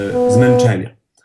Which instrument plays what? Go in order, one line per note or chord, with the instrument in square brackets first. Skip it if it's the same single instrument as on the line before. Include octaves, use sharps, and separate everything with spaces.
[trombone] B3